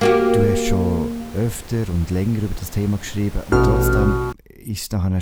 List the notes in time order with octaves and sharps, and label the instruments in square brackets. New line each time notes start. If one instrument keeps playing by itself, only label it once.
[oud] A#3 F#4 G4
[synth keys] A1 F6 [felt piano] B2